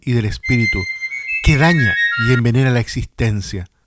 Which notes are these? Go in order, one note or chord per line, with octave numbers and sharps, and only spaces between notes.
C7
C7
C7
C7
C#7
E7
C#7
A#6
G#6
A#6
F6